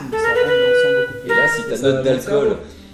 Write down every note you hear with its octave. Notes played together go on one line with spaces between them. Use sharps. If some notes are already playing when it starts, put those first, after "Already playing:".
A4
A#4
B4
B4
A#4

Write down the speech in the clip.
ça rentre dans le sang beaucoup plus Et là, si ta note d'alcool.